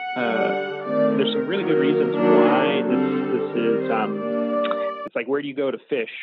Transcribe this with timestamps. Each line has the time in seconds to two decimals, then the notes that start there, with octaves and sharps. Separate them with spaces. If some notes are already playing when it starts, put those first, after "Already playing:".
Already playing: F#5
0.18 D3 G3 D4
0.85 D#3 A3 C4 D5
1.18 A#4
1.52 D#3 F#3 A#3
2.18 D#3 F#3 A#3 D4
2.84 D3 G3 C4 A4
3.51 D#3 G3 C4 A#4
3.85 C5
4.18 G3 A#3 D4 D5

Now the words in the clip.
uh, there's some really good reasons why this this is um, it's like where do you go to fish?